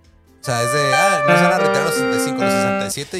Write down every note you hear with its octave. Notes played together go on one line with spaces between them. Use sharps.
D5
G5
F3
G3 A#4
C4
G3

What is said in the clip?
O sea, es de, ah, no se van a retirar los 65, a los 67